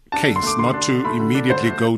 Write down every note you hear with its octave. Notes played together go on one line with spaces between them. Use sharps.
D4 A5
D3
C6
A3 D6
D3 C6
D4
D3
A3 B5
D3
D4
D3 C5
A3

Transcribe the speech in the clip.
case not to immediately go